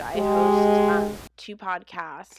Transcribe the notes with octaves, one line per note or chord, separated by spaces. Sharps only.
G#3 G4